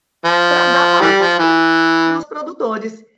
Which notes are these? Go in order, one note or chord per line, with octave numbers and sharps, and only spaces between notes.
F3
E3 G3
F3
E3